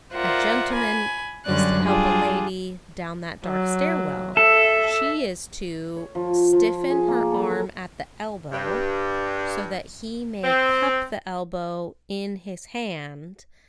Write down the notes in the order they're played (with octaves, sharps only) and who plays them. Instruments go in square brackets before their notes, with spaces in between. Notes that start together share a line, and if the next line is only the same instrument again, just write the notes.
[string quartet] F4 A#4 C5 D5 E5 F#5
G#5 B5
F#2 D3 G3 C#4 D5 F#6
G3 D4 F4 G4 G#4
[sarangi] F#3
[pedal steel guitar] A4 [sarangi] E5
[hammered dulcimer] C#5
F3
F3
G#4
A#3
A4
A#4
[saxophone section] G2
C4